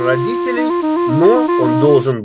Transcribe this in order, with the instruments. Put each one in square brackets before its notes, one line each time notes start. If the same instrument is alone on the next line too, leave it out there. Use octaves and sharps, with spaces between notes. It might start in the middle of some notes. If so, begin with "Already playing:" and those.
Already playing: [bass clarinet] F4
D#4
F4
D#4
F4
D#4
F4
D#4
F4
D#4
F4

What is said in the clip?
родителей, но он должен